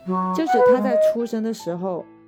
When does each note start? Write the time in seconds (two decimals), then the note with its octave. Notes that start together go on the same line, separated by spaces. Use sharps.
0.06 F#3
0.46 F#5
0.58 B4
0.75 G#3
0.89 D#5